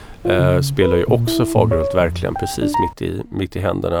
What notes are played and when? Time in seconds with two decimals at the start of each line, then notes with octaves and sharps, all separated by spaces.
0.25 F4
0.39 C#3
0.82 B4
1.08 A#2
1.27 E4
1.56 A2
1.71 C#5
2.01 F2
2.36 G5
2.62 D4
2.74 A#5